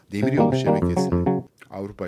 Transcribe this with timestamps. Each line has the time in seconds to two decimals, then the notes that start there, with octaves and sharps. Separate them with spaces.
0.23 C3
0.37 D#3 G3 A#3
0.52 C3
0.66 D#3 G3 A#3
0.82 F2
0.97 C#3 F#3
1.12 F2
1.26 C#3 F#3